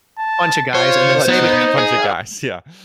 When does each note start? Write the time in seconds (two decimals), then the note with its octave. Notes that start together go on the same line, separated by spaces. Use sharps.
0.18 A5
0.75 F4 C5 C#5
1.28 B3 D#4
1.78 G#4